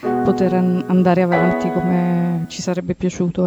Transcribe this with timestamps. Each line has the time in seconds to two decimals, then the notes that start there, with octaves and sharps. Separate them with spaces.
0.03 B2 G#3 F#4
1.32 B3 E4 G#4 C#5 F#5 B6